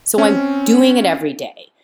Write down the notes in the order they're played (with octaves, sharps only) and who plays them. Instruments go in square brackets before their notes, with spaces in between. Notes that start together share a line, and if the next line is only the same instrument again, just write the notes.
[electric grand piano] C4 C#4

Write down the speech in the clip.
So I'm doing it every day.